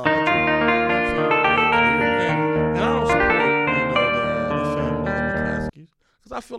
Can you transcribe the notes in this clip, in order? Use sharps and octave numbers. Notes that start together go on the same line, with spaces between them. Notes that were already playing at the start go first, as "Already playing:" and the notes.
D#3 D#4
F4
D#2
D#4
A#3
F4
D4 F4
D#3
A4
D#2 G4
A4
A#3 A#4
D4
D#3
D#2
A#3
D4 F4
G4
A4
D3 A#4
D#2 C5
G3 D5
D#2
D3
D#2
G3
D#2